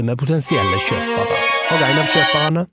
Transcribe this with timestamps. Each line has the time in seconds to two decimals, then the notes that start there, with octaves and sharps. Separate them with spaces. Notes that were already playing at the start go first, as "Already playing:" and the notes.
0.48 G4 C5 C#6
0.86 A#3
1.31 C#5 D#5 F5 G#5 C#6
1.64 D#4 E4 F#5 A#5 F#6
2.05 C#5 G5 F#6 A#6